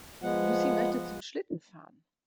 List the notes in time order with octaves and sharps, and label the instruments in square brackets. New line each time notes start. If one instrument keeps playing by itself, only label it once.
[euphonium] F3 [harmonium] G#3 B3 F#5